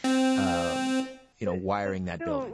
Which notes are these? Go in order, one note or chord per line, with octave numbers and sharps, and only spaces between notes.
C4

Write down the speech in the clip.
uh, you know, wiring that Still, building.